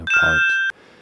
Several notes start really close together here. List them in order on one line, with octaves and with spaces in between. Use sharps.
G6 E7 F6